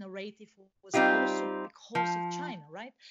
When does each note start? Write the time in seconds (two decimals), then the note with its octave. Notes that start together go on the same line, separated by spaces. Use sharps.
0.94 G3 C4 D#4 F4 G4
1.95 F3